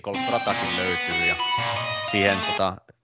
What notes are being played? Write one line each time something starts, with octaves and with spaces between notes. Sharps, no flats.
C4
G5
A#2
B3
F#4
B5
A#2
D#5
F5
A3
G#4